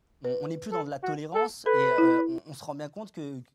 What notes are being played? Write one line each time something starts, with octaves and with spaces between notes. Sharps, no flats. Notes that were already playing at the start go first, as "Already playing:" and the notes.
B4
A4
F#4
A4
A4 B4
E4